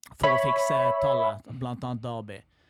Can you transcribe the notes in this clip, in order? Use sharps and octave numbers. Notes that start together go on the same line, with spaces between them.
C#5 E5 B5